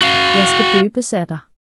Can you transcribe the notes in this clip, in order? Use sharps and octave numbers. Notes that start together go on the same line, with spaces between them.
F#4 F5